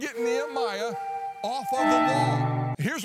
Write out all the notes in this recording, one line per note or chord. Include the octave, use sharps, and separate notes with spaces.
A#4
G5
D#4 E5 A5
B2 D3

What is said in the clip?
to get Nehemiah off of the wall. Here's